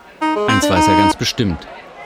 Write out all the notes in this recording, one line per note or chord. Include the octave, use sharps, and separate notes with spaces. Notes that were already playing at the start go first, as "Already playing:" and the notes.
D#4
G#3
C4
D4
D#4